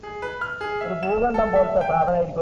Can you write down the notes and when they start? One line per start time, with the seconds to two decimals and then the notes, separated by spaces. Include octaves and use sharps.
0.03 G#4
0.22 B4
0.41 F6
0.61 G#4
0.81 E5
1.03 E7
1.34 A4
1.56 E5
1.81 G5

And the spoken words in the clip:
ഒരു ഭൂഖണ്ഡം പോലത്തെ സാധനമായിരിക്കും